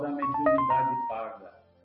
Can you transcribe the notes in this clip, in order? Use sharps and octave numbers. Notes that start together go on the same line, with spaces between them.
C#6
A5
D#5
C6
A#5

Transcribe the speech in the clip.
da mediunidade paga.